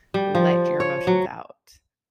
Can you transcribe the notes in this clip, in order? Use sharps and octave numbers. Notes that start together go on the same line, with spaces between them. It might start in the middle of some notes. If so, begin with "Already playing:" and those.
G3
F3
C#5
F#3